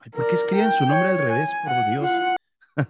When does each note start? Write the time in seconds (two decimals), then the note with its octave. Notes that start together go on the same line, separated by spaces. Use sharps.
0.16 A#4 D5
0.56 G5
0.91 C#5
1.29 G#5
1.66 F#5
2.00 F4 F#5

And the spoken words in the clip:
¿Por qué escriben su nombre al revés? Por Dios.